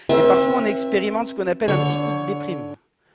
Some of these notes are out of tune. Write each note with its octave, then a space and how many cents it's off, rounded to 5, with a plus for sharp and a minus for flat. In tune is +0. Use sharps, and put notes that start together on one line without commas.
C4 +35 B4 -40 E5 +0
D3 -10 C#5 +15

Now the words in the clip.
Et parfois, on expérimente ce qu'on appelle un petit coup de déprime.